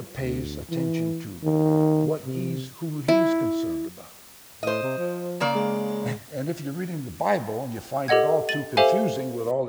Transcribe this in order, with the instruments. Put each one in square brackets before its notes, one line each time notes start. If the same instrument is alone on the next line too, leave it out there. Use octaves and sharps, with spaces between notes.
[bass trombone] D2
E3
D#3
C3
[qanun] E4
[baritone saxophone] A2 [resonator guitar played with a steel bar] C5 D#5
[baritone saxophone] C3
F3
[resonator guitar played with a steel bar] C#3 A#3 D5
[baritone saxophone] G#3
[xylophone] G4 A4 D#5 F#5 G#6
A6 D#7 F#7
G4 A4 C5 E5 F5 G#5